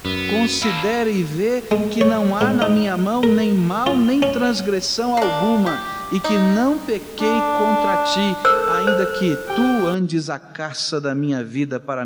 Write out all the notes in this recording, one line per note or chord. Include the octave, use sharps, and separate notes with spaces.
F#2 B3
A#3 D4 F5 B5 E6
G#3
C#5
G#2
D#4
A#4
F4
C#4
A#3 D4
G4
D#4
D4
A4 A#4 C5 E6
C5
G4 G5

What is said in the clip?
Considere e vê que não há na minha mão nem mal nem transgressão alguma, e que não pequei contra ti, ainda que tu andes a caça da minha vida para